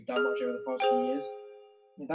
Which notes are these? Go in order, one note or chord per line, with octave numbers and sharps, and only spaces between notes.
G#4 F6
G#4 C5 G5